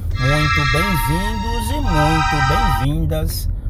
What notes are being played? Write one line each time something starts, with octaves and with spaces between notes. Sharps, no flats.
D6 E6 G#6 A#6 C7
A#5
G5 A#5 B5 D#6 E6 G6